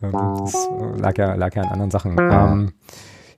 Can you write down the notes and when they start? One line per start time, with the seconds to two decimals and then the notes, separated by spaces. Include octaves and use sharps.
0.14 G2
0.54 F#4
1.63 G#5
2.18 F3
2.31 D#2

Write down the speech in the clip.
Ähm, das äh, lag ja, lag ja an anderen Sachen. Ähm,